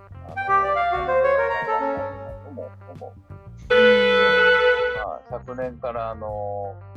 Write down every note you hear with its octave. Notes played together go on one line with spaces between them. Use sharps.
G5
G4
D5
F5
F#4
C5
C#5
A#4
A#5
A4
C#4
A4 B4